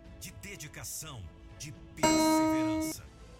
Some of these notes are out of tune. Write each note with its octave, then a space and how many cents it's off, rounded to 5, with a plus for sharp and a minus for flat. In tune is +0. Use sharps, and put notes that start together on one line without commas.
D#4 +20